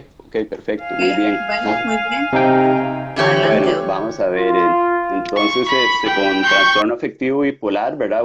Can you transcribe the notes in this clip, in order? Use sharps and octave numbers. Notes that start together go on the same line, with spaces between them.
F5 G#5
C3 D#4 G5
D3 E3 G4 C#5
F4
C#6
B5
G5
C#6 G6